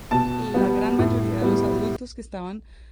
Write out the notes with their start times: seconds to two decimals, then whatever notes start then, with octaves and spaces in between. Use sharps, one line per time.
0.11 B2 A5
0.54 G3 B3
0.99 A2
1.41 G3 B3